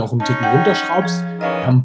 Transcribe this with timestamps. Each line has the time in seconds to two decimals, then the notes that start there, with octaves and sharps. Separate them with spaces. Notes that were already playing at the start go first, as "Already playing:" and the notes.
0.20 C#4 D#4 A5
0.43 F#5 G5 G6
1.02 F3 G#4
1.41 D#3 E3 C#4 D#5 F5